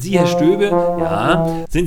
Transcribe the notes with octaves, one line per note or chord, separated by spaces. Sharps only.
F3
F3
E3
E3